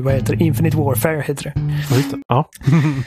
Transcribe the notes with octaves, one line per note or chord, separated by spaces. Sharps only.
F#1 A2 G#3
D2 G2 D3
C#4